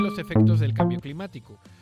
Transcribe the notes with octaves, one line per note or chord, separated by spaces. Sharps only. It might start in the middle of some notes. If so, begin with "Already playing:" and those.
Already playing: G#3 D6
A2
F3